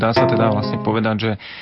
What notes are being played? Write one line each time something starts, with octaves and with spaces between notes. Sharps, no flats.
C3 F3
C4
G#3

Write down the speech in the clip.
Dá sa teda vlastne povedať, že